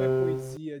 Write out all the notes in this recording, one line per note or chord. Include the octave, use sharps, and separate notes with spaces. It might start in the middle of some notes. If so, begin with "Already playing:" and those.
Already playing: C3